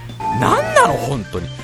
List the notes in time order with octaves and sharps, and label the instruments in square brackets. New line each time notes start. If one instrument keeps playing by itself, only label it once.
[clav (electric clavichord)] A#1 [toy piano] A5
[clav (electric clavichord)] A#2 F#3 [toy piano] G#4
[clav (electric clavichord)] F#5 G#5
[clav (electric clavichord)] A#3 E4 [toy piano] F5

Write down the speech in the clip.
なんなの本当に？